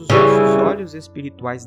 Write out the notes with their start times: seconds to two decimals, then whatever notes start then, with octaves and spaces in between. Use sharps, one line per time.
0.10 C#3 E3 G3